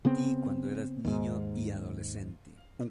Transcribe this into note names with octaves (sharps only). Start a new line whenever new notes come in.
C#3 B3 C4
D#2 G#2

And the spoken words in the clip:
ti cuando eras niño y adolescente. Un